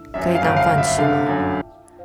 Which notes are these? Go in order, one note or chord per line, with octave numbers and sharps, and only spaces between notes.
F#2 E5
F5
G1
F5
G1
E5
D3 F5
F#2